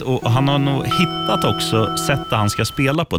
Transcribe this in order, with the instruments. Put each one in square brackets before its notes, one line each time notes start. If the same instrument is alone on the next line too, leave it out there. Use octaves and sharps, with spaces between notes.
[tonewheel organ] E3 F#4
[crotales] E6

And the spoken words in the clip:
Och Han har nog hittat också sättet han ska spela på.